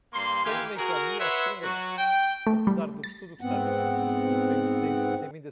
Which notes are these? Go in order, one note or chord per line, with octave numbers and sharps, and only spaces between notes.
G2 A#3 C6
D#3 E3 G4 F5 G#5
F#4 G#4 A#4
B4 C#5 E5 F#5 C6
F#3 F#4
G5
A3
G3
A6
G#2 B3 C4 F#5